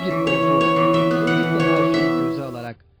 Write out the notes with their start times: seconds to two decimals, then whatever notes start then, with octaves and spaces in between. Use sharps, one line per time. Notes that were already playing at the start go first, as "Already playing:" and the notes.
Already playing: C#4 E5
0.11 E3
0.27 C#4 C#5
0.43 E3
0.60 B3 C#5
0.76 E3
0.93 E3 E5
1.11 B3
1.27 E3 F#5
1.43 E3
1.60 E3 C#5
1.76 E3
1.94 B3 E5